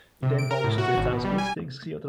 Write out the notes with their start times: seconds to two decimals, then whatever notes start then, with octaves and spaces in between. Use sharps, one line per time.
0.23 C3
0.38 D7
0.51 A#4
0.64 A2
0.78 F#4
0.97 G#1
1.12 B2
1.24 G3
1.38 G#5